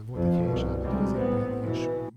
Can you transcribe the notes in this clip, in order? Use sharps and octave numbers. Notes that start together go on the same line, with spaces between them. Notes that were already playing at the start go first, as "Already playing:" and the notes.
B1 F2
C2 B2
D2 C3 G3 G#3
A1 B3 C4
B2 E3